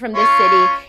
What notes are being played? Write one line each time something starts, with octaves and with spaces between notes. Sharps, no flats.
C#4 F4 C#6